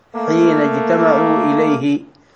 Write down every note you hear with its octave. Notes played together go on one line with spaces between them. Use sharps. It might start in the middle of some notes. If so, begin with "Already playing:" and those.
A3 A#3